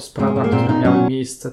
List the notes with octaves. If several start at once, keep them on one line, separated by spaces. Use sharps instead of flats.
G#3 C4
C#4
A#2 C4
A#3
A#2 C4
A#2 D#4
F#3 C#4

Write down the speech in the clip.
sprawach, które miały miejsce